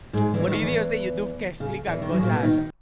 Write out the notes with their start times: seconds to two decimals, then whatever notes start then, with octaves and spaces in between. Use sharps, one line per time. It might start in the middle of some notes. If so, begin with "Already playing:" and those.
0.13 G#2 G#3
0.34 E2 E3
0.48 D#3
0.62 E2 E3
1.60 C#3
1.88 E2 E3
2.02 D#3
2.12 F#2 F#3
2.22 A#2 A#3
2.32 B2 B3
2.43 D#3 D#4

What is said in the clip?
Bueno, vídeos de YouTube que explican cosas